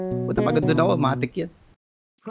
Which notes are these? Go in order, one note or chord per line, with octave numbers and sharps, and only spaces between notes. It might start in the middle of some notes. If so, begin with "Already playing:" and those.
Already playing: F#3
B2
B2 G#3
A#3
B2 F#3
E3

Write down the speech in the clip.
Puta, pagod doon ako, matik yan.